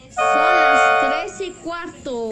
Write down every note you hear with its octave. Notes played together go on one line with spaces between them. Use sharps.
A4 C#5 D#5 F5 F#5